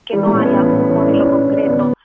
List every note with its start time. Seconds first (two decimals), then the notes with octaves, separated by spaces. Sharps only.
0.13 E3 G3
0.25 A3
0.32 A2 C#4
0.39 B3
0.51 E3
0.71 A2
0.89 E3 C#4
1.02 D4
1.09 A2
1.15 C#4
1.28 A2
1.43 A2 D4
1.55 C#4
1.66 D3 B3